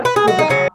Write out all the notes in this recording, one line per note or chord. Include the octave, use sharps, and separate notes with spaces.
B4
G#4
F#4
D#4
C#3 F#3 C#4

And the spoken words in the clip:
הכבוד לך.